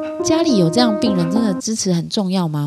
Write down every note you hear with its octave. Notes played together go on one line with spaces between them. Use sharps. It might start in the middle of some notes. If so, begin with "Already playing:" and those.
Already playing: D#4
F4
D#4
D#4
C4
C4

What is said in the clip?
家里有这样病人，真的支持很重要吗？